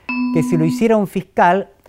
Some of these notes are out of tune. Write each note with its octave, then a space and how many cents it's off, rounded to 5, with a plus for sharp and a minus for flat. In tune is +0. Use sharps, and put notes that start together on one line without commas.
B3 +15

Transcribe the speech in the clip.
que si lo hiciera un fiscal,